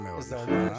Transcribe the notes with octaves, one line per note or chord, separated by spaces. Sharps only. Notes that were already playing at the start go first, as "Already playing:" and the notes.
Already playing: G4 A4
A2 F#3 A3